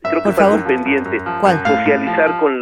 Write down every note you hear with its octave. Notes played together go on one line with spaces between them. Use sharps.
F#2 E5
F#2
F#2
F3
F#2
F#2
F3
F#2
A2 F5
A2
F3
F3